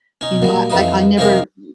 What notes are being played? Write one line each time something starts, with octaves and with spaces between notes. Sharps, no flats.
C#4 D#4
A#2 F#3 G3
F2 E3 F3 D#4 D#6
C3 F3 C#4 D#4 G4 A#4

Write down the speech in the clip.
You mm, know, I, I never